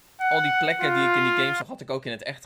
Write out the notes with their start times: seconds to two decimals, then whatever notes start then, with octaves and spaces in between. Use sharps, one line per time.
0.21 F#5
0.82 F4